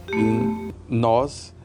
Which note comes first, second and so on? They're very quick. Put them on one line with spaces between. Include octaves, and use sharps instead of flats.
G4 A3 B3